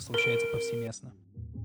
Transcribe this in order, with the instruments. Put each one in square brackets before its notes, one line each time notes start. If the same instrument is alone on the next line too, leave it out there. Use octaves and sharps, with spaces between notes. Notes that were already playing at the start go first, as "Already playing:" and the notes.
[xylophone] A#4 D7